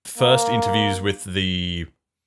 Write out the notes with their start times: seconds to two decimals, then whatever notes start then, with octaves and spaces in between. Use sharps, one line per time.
0.18 A#3